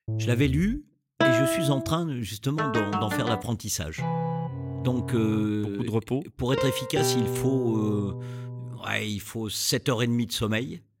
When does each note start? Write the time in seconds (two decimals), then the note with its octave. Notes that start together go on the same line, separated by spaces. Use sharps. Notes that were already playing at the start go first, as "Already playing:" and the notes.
0.08 A2
0.44 D#2
0.62 F#1
1.20 E4
2.58 A3
2.75 D#4
2.93 F#3
3.11 D4
3.27 B3
3.98 C3 E3 B4
4.48 F#2
6.54 A#4 C5
6.96 B2 G4